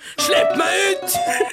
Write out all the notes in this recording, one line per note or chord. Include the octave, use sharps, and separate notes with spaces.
D4
E5
F#4
C#5
C#5
F#4
F5
B3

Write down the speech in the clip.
Slipp meg ut!